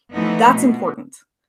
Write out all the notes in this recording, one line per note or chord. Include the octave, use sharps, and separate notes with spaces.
E3 F3 A3 B3 D#4 E4
B2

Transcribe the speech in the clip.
That's important.